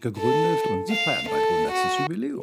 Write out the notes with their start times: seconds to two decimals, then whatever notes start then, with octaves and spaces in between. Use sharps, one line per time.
0.18 A4
0.90 F5
1.29 A4
1.71 F#4